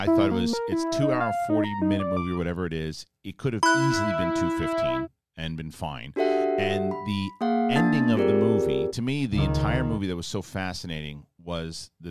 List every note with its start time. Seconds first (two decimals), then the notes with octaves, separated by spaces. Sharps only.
0.07 E4
0.31 A#3
0.53 A#4
0.72 E4
1.02 D#4
1.20 F5
1.50 D#4
1.64 A#5
1.82 D#4
2.00 D5
2.17 D6
3.63 E4 B5 F#6
6.16 D4 F#4 G4 A4 E5 F#5
6.91 B5
7.41 A#3 G#4 F5 F#5
7.76 A#3 D4 A5 A6
8.16 C4 F4 G4 G#4 A#4 D5
9.33 C#2 D#3